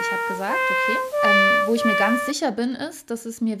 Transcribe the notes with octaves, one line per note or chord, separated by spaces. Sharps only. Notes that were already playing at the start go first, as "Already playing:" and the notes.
Already playing: A#4
C5
D5
D5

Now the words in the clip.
Ich habe gesagt, okay, ähm, wo ich mir ganz sicher bin, ist, dass es mir